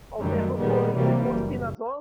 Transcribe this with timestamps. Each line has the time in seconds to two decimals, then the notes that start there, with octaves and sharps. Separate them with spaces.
0.19 F#2 D#3 F#3 G3 A3
0.56 A#2 D#3 G3 G#3 B3
0.95 C3 E3 F#3 G3 A#3 C4
1.30 F#1